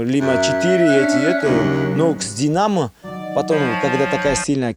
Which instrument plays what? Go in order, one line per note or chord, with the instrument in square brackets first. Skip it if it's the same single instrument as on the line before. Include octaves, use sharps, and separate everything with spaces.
[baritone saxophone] F#2 [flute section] E5 [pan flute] F#6
[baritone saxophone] C#4 [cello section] D4
[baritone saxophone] D#2 [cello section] C#3 F#3 C#4
[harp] D#3 F#3 [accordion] D5
[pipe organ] F3 [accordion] C#5 G#5 B5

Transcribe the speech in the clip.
Лима 4, эти, это, но с Динамо Потом, когда такая сильная